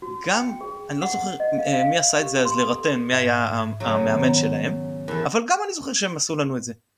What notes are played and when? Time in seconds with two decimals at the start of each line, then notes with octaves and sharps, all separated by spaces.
0.02 F#4
0.34 G5
0.61 G#4
1.02 F#5
1.40 D#5
1.58 F5
1.74 F5
2.19 G4
2.45 C6
2.66 A4
3.12 G#2 E5 G#6
3.80 C#3 F#3
4.06 D#3 B3 A#5
5.08 E2 A4 A#4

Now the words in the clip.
גם, אני לא זוכר אה, מי עשה את זה אז לרטן, מי היה המאמן שלהם, אבל גם אני זוכר שהם עשו לנו את זה.